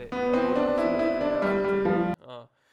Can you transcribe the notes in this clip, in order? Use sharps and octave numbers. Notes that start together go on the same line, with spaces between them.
B3
C4
D4
E4
E4
D4
G3
G3
F3